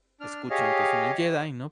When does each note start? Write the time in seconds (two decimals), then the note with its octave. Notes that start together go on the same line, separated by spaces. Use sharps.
0.21 D4 F6
0.50 G4 G#4 C#5 D#5 F5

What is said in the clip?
escuchan que es una Jedi, ¿no?